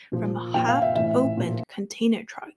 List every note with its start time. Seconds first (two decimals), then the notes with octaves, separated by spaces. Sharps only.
0.12 A#2 F3
0.54 A#2 F3 G5
0.68 F5
0.82 E5
0.96 A2 E3 E5
1.37 A#2 F3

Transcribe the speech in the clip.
from a half-opened container truck。